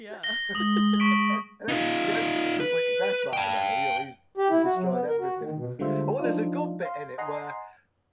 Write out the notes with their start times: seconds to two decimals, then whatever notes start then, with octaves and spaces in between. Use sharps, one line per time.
0.23 A#6 G7
0.55 G#3 D#6 F#7
1.00 C#6 B6 D7
1.68 D#4 F4
2.60 B4
3.33 G5 A5
4.37 G4
4.50 E4
4.64 F#4
4.76 F#3
4.89 B3
5.07 A#4
5.20 F#4
5.39 D#3
5.55 B2
5.79 D3 G3 G#3 F4 C5 E5
6.19 F3 D4 D#4 F4
6.83 F5 C6
7.18 D#5 F#5 G#5 A#5 C6 C7